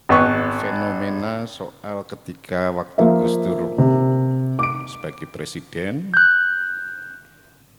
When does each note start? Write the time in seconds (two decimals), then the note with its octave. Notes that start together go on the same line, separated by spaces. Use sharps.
0.09 G#1 B3 C#6
2.98 F3 A#3 E5
3.78 C3
4.59 D6 D7
6.14 F#6 G6